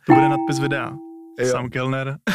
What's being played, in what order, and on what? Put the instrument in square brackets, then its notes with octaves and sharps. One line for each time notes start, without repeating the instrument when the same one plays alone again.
[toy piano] E4 G5 A#5